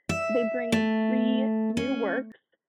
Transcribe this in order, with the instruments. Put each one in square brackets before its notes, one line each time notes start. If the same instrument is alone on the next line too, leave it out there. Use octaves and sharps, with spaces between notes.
[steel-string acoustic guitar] E5
A3
C#4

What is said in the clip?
They bring three new works,